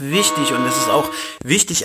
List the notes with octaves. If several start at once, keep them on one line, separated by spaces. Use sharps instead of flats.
E3 D#4 C#6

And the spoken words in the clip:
wichtig und es ist auch wichtig